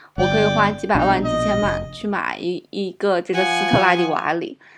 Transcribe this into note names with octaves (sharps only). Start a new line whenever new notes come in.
G1 D5 G5
A#1 B2 D4 D#4
D#5
F1
F3 F#5 G#5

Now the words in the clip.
我可以花几百万、几千万去买一一个这个斯特拉迪瓦里。